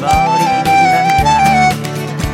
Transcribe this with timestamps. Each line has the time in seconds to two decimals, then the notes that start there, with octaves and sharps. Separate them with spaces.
0.07 G5
0.27 A5
0.47 G5
0.66 G5
0.85 F#5
1.04 G5
1.24 A5
1.39 G5
1.54 F#5